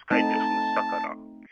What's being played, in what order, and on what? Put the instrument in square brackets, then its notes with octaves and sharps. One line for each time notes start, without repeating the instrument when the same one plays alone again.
[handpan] A3 C4 D#4 [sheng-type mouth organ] A5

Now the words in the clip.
skaitīšanas sakarā?